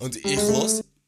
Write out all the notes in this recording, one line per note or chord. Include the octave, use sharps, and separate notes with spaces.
G3
G#3
A3